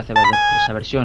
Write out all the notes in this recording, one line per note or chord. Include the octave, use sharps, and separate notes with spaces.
A5
B5
G#5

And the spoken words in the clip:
hace esa versión.